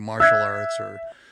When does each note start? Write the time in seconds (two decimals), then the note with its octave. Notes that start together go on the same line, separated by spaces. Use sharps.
0.20 E5 E6 F#6 G#6